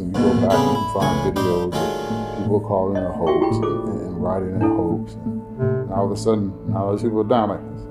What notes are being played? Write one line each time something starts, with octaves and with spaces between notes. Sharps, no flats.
D#2 G#2 B2 D#3
C#3 G3 B3 C4 G#4 A4
E4
C#2 A2 E3 G#5 C#6
G3 D#4 G4 C5
D#3 F#3 G#3 F4 A4
C#4 C#5 D#5
F#4 E5 G5 C#6
E4 F4 G4 G#4 G5 B5
F4 G#4 A4 C5 D6
D4 E4 A4
C3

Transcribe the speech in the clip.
And you go back, you can find videos of people calling it a hoax and, and, and writing it a hoax. And all of a sudden, now those people are down like,